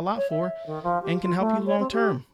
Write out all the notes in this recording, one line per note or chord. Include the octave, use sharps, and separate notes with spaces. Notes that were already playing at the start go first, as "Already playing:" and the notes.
C#5
E5
D#3
F3
G4
F4
A3
C#5
C4
G4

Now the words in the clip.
lot for, and can help you long term.